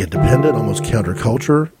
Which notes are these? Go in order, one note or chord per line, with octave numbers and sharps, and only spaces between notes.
D3 D#3 F#3 F4 G4 E5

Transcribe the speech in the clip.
independent, almost counterculture,